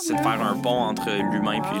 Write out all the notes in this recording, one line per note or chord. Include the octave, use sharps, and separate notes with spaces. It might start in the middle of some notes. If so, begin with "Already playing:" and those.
C#3 G5 A5
F#3 A3 C4
C#3
F#3 A3 C4
D3 G5 A5
F3 A#3 D4 G#5 A#5
D3 G5 A5
G#5 A#5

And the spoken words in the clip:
c'est de faire un pont entre l'humain puis Ah.